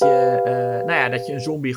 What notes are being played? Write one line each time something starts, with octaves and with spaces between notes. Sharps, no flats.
G4 B4 F5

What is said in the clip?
je, eh, nou ja, dat je een zombie